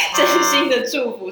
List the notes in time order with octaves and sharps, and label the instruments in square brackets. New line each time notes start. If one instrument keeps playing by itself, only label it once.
[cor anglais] F#3 [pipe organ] C5 D5